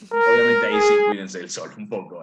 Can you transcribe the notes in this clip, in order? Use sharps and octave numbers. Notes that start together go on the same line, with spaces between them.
A#4
G#4